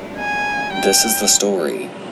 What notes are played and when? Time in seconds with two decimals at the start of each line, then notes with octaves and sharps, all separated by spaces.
0.18 G#5
0.73 G5